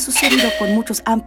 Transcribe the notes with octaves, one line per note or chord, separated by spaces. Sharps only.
A5
F#5
G4
D#5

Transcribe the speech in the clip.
sucedido con muchos, han